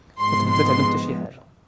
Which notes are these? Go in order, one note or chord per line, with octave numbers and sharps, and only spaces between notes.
G#2 F3 G#3 B3 C6
C6